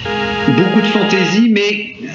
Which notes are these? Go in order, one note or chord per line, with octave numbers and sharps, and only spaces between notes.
G#3 G#4 A#4 F5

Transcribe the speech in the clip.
beaucoup de fantaisie, mais